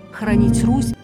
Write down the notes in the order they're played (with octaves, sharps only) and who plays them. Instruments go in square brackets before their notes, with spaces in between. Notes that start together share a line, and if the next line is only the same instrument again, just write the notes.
[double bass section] A1 G2 C3 A#3